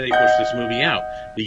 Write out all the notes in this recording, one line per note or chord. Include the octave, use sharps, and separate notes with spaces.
D#5 F#5 G6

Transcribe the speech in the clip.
they pushed this movie out. You